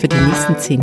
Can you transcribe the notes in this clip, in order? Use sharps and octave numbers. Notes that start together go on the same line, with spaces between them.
E3
D3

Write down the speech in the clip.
für die nächsten zehn